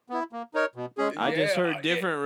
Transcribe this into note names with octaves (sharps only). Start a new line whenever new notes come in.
B3 E4
A#3
D#4 A#4 C#5
B2
G#3 C#4 G#4
A#3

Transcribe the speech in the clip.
I yeah, just heard different yeah.